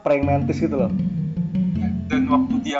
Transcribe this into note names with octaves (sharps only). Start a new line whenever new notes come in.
F#2 C#3 C#4
A#3
A3
F#3
F#3
F3
D#3
F3
F#3
F2 C3 A3
C4
C4
A#3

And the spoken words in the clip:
praying mantis gitu loh. Iya, dan waktu dia